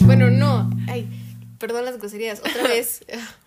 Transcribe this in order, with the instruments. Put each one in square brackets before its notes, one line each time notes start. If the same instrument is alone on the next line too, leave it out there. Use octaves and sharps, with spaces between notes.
[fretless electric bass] A#2 F#3